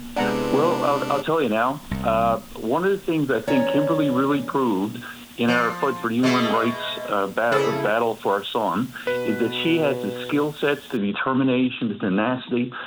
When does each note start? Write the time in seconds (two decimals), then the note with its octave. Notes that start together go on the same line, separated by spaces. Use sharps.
0.16 C3 G#3 B3 D4 E4 D5 F#5 A#5
1.91 C2
3.47 E2 C#4 C#5 D5 A#5
5.48 F3
6.23 B2 G#3 E5
7.52 C#3 E4 G#4 A4
9.07 B2 B4